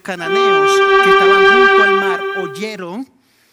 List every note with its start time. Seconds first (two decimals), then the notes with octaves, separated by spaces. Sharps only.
0.23 G4 G5